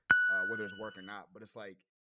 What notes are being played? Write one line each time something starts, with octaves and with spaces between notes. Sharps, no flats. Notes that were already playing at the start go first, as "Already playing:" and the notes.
F#6